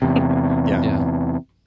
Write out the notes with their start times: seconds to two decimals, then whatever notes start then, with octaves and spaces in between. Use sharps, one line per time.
0.02 E2 C3